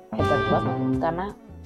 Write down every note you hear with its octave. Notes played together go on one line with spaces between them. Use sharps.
A2
G2 G4
A2
A2
C3